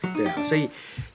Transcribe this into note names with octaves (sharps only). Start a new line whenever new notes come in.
F#3
D#4
G4
D4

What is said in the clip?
对，对啊，所以